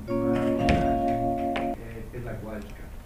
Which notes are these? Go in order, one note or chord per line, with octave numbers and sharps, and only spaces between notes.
A#3 C#4 F4 C#5
D#5
F5
F5